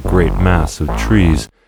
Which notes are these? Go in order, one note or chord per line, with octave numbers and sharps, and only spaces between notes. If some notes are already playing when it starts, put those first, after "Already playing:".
F#1
A1